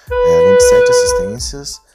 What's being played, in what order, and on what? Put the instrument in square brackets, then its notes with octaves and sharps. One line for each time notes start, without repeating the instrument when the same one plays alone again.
[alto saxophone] B4